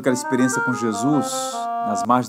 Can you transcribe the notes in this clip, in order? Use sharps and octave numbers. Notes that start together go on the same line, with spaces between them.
D4
D#4
G4
A#4
G#4
A#3
C4
C4
A#3